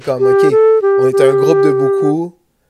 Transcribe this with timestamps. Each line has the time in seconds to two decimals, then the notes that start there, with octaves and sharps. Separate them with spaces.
0.19 G4
0.51 A4
0.82 G4
1.12 G4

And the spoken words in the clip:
comme, OK, on est un groupe de beaucoup.